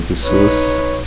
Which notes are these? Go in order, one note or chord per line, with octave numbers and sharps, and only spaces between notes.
D#4 B4 C#5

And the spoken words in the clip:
Pessoas